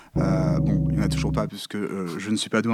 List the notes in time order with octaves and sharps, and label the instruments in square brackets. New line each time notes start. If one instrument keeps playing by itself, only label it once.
[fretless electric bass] C2 D#3 F#3 B3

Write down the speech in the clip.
Euh, bon, il n'y en a toujours pas puisque euh, je ne suis pas doué